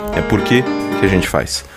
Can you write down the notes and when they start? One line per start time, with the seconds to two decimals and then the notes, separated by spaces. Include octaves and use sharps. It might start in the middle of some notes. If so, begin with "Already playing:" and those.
Already playing: G#3
0.13 A#3
0.39 G3
0.66 D4
0.92 G3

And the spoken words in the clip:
é por que que a gente faz.